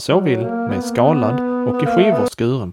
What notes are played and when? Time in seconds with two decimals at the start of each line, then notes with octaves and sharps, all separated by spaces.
0.10 G3
0.15 F#3
0.42 A#3
0.69 B3
0.81 A#3
0.94 B3
1.73 B3
1.85 A#3
2.00 A3
2.13 B3